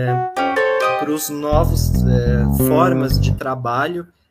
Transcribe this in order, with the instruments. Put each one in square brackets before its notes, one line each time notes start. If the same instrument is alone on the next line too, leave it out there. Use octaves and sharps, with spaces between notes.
[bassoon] F#4
[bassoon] F2 [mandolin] C#4 G4
[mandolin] A4 C#5 [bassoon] C5
[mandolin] G4 D#5 D#6
[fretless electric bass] E1
B1
C#2
C3
G1